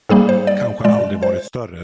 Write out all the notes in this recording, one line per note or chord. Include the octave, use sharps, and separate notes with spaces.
G#2 G3 A#3 G#4
C5
D5
A#2 G#3 D5
C5